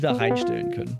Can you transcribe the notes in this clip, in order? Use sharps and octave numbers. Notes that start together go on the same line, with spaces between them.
B3
G4
B3
F4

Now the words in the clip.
da reinstellen können.